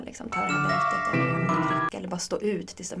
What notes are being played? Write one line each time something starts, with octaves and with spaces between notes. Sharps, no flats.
F#5 E6 C#7
D3 D6 F6 E7
E5 F5 C#6 A#6
C3 E3 B6 D7 E7
C3 D#3 E3 E5 B5 C6 D6
G#6